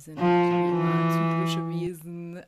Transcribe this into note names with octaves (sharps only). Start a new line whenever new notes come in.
F3
E3